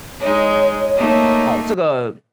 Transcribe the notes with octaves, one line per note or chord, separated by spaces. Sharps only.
G#3 D#4 C#5
A3 A#3 D#4